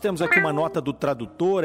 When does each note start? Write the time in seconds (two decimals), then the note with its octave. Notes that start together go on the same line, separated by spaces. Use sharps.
0.21 F4
0.26 A#4
0.31 F4
0.37 G4